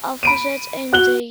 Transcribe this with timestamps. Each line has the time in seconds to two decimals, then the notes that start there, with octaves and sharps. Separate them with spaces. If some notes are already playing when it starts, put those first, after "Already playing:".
0.23 B5 D7 D#7
0.93 F#4 F#6 G7